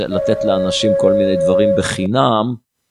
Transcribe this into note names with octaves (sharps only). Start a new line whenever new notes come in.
D#5
C#5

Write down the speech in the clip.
לתת לאנשים כל מיני דברים בחינם,